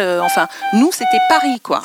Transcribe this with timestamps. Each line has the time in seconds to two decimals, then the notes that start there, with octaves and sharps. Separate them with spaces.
0.22 G5
0.62 G5
1.01 F#5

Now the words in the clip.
Euh, enfin, nous, c'était Paris, quoi.